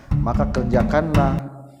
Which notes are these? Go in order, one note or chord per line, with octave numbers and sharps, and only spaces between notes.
D3
G#3
A#3
A3
A#3
E3